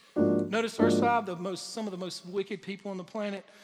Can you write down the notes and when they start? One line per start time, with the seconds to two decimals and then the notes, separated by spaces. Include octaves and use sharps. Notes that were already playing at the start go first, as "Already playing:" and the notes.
0.16 G#2 F3 A#3 D4 F#4
0.78 G#2 F3 A#3 D4 F#4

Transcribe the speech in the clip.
Notice verse 5, the most, some of the most wicked people on the planet.